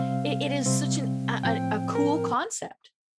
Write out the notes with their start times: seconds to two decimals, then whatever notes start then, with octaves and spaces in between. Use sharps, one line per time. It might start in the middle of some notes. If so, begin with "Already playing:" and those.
Already playing: C3 G3 C4 F5
0.66 C3 G3 C4
1.43 A2 F3 C4 G5
1.95 A#4